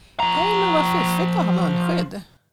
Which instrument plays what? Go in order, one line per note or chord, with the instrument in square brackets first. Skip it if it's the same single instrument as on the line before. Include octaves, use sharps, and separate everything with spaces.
[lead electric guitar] F3 A#5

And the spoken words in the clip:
det kan ju nog vara fiffigt att ha munskydd.